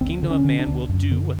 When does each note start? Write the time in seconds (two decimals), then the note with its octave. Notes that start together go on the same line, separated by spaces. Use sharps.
0.01 D2 C4
0.23 D3
0.31 C#4
0.45 D3
0.59 D4
0.67 D2
0.89 F#2
1.11 D3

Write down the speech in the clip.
kingdom of man will do what